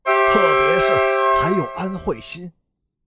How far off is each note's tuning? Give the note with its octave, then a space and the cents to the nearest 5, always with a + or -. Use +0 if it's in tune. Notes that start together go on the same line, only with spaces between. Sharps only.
G4 +0 C5 +40 E5 +0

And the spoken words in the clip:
特别是还有安慧心。